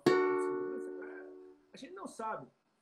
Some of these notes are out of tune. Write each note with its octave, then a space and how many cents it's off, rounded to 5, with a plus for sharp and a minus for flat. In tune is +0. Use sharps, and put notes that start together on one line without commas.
D4 +0 F#4 +0 A#4 -40